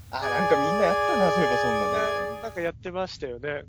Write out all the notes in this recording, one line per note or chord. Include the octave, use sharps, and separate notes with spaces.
G#4 D5 G#5